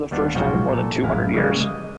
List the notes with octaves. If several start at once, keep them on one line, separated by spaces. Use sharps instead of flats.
D#2 G3 B3 D4
B1 G#2 F3 F#4 G5
A#2 A4
A1 F#2 G#3 E4 F5
C#3 E3 F3 G3 G#3 A#3
D#5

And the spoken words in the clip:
the first time in more than 200 years,